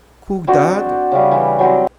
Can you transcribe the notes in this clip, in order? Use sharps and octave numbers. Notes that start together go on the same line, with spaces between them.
C4 D4 F#4 C5
C#3 G3
E3
F#3 G3 C4